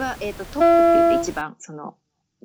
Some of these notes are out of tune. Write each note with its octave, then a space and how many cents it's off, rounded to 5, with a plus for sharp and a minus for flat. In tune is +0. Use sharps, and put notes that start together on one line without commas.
E4 +40